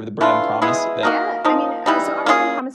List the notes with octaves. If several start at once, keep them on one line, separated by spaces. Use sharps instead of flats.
E3 A3 D4 F4
G#3 B3 E4 G#4
A#3 D#4 F#4 A#4
F3 A#3 D#4
E3 G3 B3 D#4
A#3 C#4 F4 G#4